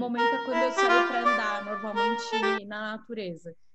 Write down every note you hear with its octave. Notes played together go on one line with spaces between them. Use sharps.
A#4
E4
G4
F4
D5
A#4
A4
G4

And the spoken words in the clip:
momento é quando eu saio para andar, normalmente na natureza.